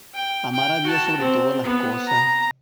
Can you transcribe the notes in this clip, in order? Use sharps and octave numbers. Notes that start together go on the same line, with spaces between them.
G5
G5
F#4 A5
C4
B3
A#5